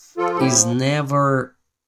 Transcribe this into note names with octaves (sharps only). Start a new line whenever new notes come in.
F3 F4 A4
A2 A4
E4 G4
F3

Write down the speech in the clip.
is never